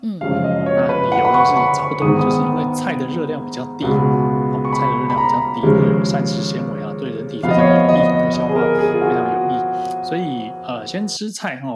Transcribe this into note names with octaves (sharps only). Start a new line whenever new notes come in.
F#2 C#3 F3 G#3 F5
F5
D#5
C#5
B4
F#5
B5
C#6
B5
C#6
G#2 D#3 G#3 B3 D#6
D#6
C#2 B2 G#3 B3
C#6
B5
B5
A#5
D#2 C#3 F3 G#3
F2 F3 B3 F5
D#5
C#5
D#5
D#5
D#5
G#4
A#4
G#4
F4
F#4